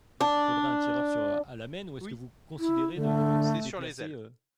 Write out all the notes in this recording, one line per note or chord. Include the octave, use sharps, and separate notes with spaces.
D4
E4
D3 A3